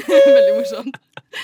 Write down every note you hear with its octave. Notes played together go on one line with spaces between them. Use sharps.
C#5